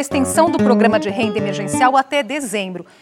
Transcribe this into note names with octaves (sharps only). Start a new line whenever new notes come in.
F#2
G#3
D4
G#3
D#4
G3
G#4
D3
D4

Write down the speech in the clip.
extensão do programa de renda emergencial até dezembro.